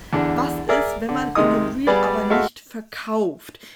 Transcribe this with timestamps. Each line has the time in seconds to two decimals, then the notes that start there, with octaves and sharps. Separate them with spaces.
0.13 E2 D3 D4
0.69 G#4 A#4 D5 E5
1.09 D3
1.35 C3 D#3 G#3 D#4 D#6
1.87 G3 B3 G#4 B4 D5
2.30 G#3 A3 F#4 E5 F5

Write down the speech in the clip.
Was ist, wenn man in dem Reel aber nicht verkauft?